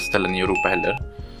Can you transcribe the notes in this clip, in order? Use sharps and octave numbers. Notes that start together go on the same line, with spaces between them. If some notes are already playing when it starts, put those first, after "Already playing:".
Already playing: D#7
G#5
G#5 E7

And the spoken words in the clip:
ställen i Europa heller.